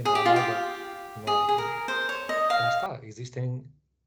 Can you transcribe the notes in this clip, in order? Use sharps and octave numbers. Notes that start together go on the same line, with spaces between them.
G#4
G4
F4
G4
G#4
G#4
A#4
C5
C#5
D#5
F5